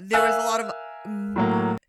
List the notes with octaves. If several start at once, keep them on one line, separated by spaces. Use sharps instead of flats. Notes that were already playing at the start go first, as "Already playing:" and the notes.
A#4 E5 F5 G#5 E6 F#6
A2 F#3 A#3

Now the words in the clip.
There was a lot of. Um,